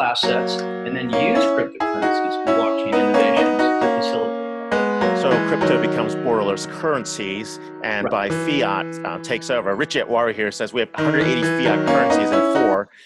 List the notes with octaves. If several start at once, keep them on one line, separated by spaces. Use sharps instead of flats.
F#3 A#3
A#3 C#4
C#4 E4
E4 G#4
D#4 F#4
C#4 E4
B3 D#4
A#3 C#4
B3 D#4
D#4 F#4
A#3 C#4
G#3 B3
F#3 A#3
E3 G#3
D#3 F#3
E3
D#3
E3
E3
D#3 F#3
A#3 C#4
B3 D#4
C#4 E4
D#4 F#4